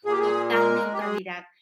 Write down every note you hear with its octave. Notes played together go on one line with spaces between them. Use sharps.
A#2 G#4
G4
G#4
G#3 A#4
G4
G#3 G#4